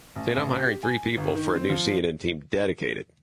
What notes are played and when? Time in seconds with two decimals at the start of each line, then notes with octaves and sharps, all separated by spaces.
0.16 A1
0.36 A1
0.57 G4
0.83 G#5
1.17 G1
1.35 D#3
1.55 C4
1.70 F3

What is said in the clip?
saying, I'm hiring three people for a new CNN team dedicated